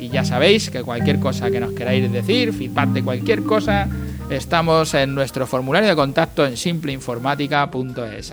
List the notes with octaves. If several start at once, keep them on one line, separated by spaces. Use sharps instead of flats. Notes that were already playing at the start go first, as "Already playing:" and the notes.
G2 D#3 G3
G2 D#3 G3
G4
A2 G3
D4
A2 G3 C4
D4
D#4
D4
D2 C3 G3